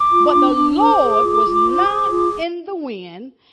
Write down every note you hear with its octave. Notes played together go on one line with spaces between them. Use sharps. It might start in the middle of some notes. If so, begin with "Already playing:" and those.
Already playing: D6
F4
D4
D4
C5 D6
G#4
F4
F4
C5
G#4
F4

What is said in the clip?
but the Lord was not in the wind,